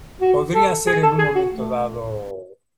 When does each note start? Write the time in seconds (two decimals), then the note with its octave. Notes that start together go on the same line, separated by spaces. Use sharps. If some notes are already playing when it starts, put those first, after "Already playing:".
0.21 F#4
0.54 A4
0.87 G#4
1.03 A4
1.19 G#4
1.35 F#4
1.52 A3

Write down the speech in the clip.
podría ser en un momento dado